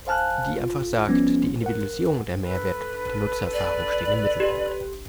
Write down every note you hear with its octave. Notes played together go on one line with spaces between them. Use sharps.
C5 F5 G#5 A5 F6 F#6
F4
F3 G3 B3 C#4
A#4 F#5
A4 B4
D5
G4